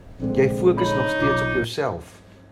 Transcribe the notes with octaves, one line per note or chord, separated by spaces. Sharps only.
A#1 D3 G#3 C4
D#4 C#5 B5 F#7
B1 F4 D6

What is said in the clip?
Jy fokus nog steeds op jouself.